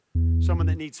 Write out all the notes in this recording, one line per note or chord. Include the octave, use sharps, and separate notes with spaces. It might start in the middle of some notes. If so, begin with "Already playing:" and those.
E2
F2